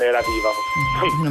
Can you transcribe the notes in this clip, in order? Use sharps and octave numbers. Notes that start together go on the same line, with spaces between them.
C6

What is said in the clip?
era viva. Meno